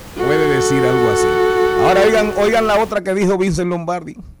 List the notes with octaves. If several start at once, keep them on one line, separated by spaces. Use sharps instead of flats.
F#4 A4